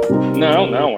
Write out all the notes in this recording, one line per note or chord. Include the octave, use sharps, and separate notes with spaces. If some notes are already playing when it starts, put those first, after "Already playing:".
Already playing: A#4 D5
C3 G3 C4 D#4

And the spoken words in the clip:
Não, não.